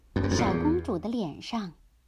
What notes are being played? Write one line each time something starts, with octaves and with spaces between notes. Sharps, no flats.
F2
F#2
F2
A#2
E2